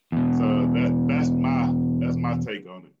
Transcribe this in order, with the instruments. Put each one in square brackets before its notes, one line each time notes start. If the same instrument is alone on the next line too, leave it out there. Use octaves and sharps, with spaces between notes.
[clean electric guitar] E2 B2